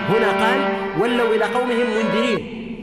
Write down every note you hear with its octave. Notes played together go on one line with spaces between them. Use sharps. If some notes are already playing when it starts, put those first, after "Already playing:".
Already playing: G3 A3
G4
G4
G3 A3 A#4
G#3
G#3 B4
G3 C#5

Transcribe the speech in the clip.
هنا قال ولوا إلى قومهم منذرين.